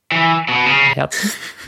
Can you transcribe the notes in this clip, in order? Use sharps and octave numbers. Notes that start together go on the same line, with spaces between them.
E3
B2
C#3